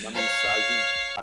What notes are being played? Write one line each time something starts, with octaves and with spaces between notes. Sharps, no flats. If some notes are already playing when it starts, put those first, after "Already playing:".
C#5 F5